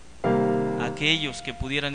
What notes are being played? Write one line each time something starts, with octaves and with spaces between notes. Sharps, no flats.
C3 D#3 G3 A#3 F5